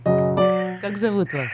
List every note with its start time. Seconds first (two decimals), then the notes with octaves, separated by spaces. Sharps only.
0.06 F#2 C#3 F#3 D#5
0.37 F#3 D5